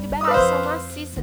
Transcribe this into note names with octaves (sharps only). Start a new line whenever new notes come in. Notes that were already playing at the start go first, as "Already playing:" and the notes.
B4 C5 F5 D#6 E6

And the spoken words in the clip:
liberação maciça